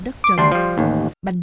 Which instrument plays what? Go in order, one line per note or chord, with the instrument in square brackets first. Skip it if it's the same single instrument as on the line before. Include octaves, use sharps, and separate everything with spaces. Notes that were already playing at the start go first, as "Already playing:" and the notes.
[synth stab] D6
[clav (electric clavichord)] D2 G3 D4 [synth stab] C6
[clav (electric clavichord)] F3 G3
A1 D#2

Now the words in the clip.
đất trần. Bành